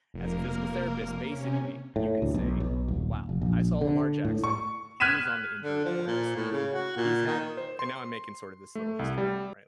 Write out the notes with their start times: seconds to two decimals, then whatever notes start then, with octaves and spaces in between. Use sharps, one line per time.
0.14 F1 A#3 A#4
1.23 C3 C#4
1.96 A2
2.22 D2
2.34 B1
2.60 B1
2.88 D#1
3.29 F1
3.42 A#1
3.81 D3
4.25 A2
4.44 C#6
5.00 F6 F#6 G#6 B6 D#7 E7
5.63 D3
5.85 F3
6.07 A#2
6.36 A2
6.52 C#3
6.73 F#4
6.97 A#2
7.27 D#3
7.57 C5
7.79 C6
8.75 A3
8.99 C2
9.18 G3